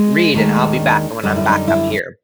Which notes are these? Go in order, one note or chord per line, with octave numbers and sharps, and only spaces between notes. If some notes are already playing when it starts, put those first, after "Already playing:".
Already playing: G#3
D#2 D#3 G#3 A3
D4
F#2 D3 G3 D#4
E4
D#4
E4